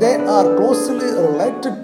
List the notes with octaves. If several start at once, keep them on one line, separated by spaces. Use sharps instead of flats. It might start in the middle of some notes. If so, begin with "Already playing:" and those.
Already playing: D4 E4 G#4 D5 E5
B3 B4
A4
G#4
G#4
A4
F#5
G#5
F#4 F#5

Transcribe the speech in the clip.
they are closely related